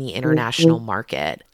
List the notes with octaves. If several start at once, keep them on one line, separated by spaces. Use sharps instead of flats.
D#3
E3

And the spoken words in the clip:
the international market.